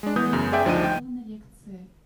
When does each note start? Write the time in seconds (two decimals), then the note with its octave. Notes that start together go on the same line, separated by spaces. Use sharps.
0.03 G#3 D4
0.16 E3 B3 D#6 G6
0.33 F#2 C#3
0.52 G#4 D5 E5 G5 G6
0.65 D2 F3 D4 D#4 D#7
0.84 G5